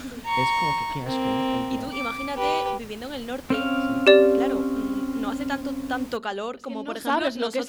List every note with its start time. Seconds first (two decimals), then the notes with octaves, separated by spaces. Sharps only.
0.25 A#5 C#6
1.04 A#3 C4
1.93 D6
2.36 G4 B4
3.50 C4 C#4 F5
4.07 G4 D5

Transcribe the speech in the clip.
Es como que qué asco, ¿no? En Y tú imagínate viviendo en el norte, Sí. claro, mm, no hace tanto tanto calor como no por ejemplo sabes lo que es